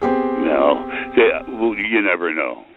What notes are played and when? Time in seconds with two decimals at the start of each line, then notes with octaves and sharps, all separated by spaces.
0.01 B3 C4 G4 G#4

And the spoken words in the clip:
No, they, well, you never know.